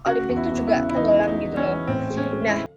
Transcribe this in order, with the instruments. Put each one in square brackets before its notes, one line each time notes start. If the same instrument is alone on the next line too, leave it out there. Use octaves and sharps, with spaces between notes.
[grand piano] C#3 [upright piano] F#4
[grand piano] E2
[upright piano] E4
[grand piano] E2
[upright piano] E4
[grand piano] C#3
[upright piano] E4
[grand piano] E3 [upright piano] D#4
[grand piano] G#3
[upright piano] D#4
[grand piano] E3
[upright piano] C#4
[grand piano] E3
[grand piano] A2 [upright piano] C4
[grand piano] G#3
[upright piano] C#4
[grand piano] G#3
[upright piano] E4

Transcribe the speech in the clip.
Olympic tuh juga tenggelam gitu loh. Nah,